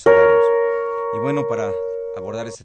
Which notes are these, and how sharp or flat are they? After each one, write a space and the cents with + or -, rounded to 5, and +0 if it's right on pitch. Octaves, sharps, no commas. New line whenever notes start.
A#4 +0 C#5 +10